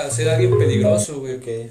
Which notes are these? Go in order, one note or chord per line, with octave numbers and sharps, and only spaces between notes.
A#2
A#4
A#2
F#4
G#2 G#4
A#4
G#3
D#5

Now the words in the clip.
a ser alguien peligroso, güey.